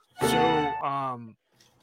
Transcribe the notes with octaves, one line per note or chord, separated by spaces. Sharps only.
D#2 C3 A#3 A4 F#5 A5